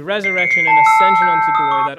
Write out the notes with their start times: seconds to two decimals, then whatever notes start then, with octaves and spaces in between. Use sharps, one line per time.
0.24 C7
0.38 C#7
0.51 C7
0.67 A5
0.86 E6
1.00 E6
1.22 G6
1.55 D#6
1.71 C#6